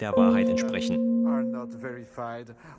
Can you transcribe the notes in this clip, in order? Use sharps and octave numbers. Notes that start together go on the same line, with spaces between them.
A#3 C5